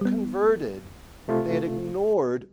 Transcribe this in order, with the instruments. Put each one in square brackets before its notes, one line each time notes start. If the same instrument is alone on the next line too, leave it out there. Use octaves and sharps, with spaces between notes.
[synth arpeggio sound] G3 B3
[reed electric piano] C3 A3 F4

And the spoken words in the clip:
converted, they had ignored